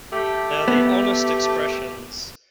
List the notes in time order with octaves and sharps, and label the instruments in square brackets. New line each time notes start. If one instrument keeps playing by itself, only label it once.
[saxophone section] A3 G4
[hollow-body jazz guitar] B3